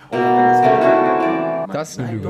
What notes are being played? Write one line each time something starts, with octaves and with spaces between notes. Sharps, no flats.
B2 A#3
D#3 G3 A3 C#4
C#4 D4 E4 F#4
C4
E3 D5